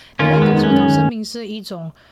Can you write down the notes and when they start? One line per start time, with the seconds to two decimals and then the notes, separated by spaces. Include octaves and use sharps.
0.19 D#3 C#4 F4
0.36 G#3
0.42 B3
0.52 D#4
0.63 C#4
0.69 F#2
0.86 D#3